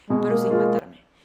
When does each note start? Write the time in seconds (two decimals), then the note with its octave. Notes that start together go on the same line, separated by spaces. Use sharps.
0.10 B2 G#3
0.30 A#3
0.51 G#3 F4